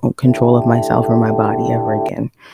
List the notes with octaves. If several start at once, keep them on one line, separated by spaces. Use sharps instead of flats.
D3 A3 E4 G4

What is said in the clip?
uh, control of myself or my body ever again.